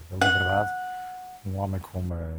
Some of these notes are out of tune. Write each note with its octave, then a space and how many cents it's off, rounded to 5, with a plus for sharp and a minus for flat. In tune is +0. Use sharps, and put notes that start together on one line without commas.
F#5 -10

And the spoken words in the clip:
da, liberdade, um homem com uma